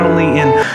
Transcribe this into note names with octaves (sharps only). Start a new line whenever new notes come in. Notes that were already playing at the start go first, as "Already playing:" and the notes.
Already playing: F#2 D3 F#3 B4
A4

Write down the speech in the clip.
only in,